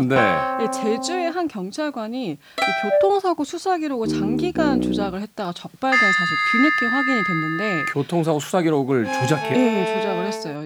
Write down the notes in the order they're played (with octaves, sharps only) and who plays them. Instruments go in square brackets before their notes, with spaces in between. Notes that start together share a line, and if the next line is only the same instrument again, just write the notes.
[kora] C4 C#5
[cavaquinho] E5 G5
[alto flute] D5
[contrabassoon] D#2
B1
[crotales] D#6 G#6 A6 C7
[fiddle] C4 G#5
A3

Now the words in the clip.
네. 예, 제주의 한 경찰관이 이 교통사고 수사 기록을 장기간 조작을 했다가 적발된 사실이 뒤늦게 확인이 됐는데 교통사고 수사 기록을 조작해요? 예, 조작을 했어요.